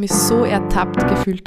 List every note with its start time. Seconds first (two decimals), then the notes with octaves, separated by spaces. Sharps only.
0.10 G2 D3 F3
0.97 C2 B2 B3 D4